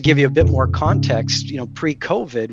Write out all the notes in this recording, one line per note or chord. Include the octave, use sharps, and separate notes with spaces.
C#3
F2 A#2 C#3
G#2 C#3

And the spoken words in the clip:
give you a bit more context, you know, pre-COVID,